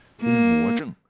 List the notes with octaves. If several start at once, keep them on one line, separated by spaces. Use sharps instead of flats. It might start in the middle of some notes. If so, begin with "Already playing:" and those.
A#3